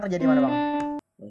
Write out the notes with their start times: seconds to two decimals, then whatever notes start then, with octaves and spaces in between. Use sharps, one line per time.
0.21 C4
0.49 D4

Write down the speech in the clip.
kerja di mana, Bang? Kalau